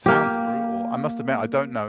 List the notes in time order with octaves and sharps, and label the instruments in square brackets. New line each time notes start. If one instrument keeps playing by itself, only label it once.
[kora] A#3 G4